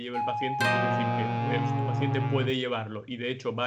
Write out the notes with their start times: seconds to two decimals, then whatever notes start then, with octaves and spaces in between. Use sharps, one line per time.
0.14 G#5
0.60 A#2 F#3 C5 D#5
1.37 C#3